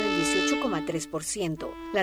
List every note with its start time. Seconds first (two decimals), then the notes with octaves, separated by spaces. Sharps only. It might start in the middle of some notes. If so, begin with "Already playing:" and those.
Already playing: D4 A4
1.58 E4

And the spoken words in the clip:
del 18,3%. La